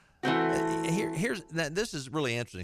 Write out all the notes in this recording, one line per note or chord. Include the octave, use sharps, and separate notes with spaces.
E3 A3 C4 F#4